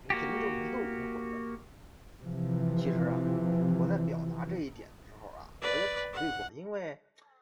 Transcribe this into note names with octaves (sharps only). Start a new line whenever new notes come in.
A#3 F#4 G4
C3 E3 F3
B4 D5
F#5